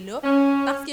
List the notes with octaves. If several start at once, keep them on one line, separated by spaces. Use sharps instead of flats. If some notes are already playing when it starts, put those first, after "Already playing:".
C#4